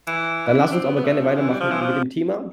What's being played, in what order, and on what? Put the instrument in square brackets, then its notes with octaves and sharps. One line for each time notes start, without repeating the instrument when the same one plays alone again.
[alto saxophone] E3
E4
D4
C4
B3
B3
A3
F3
E3
G3
F3
E3
F3